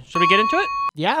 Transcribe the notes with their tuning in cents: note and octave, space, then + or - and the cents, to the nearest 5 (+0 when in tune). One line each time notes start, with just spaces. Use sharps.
C#6 +5